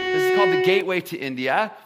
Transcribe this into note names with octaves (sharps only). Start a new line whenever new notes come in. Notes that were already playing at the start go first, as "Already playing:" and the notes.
Already playing: F#4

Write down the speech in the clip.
This is called the Gateway to India.